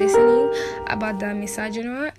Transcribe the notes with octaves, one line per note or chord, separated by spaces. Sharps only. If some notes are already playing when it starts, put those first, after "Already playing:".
Already playing: G4
A#4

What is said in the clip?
listening about the misogyny,